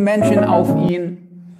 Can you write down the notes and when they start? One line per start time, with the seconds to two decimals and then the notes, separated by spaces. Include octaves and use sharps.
0.21 A2 F#3 A3 C#4 E5
0.37 D#5
0.52 E5
0.68 D#3 A3 C#4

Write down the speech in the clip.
Menschen auf ihn